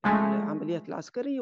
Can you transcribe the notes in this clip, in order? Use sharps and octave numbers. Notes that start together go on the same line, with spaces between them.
F3 G#3 A3